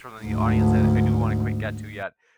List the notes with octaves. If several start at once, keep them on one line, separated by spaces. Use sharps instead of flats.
D2 G#2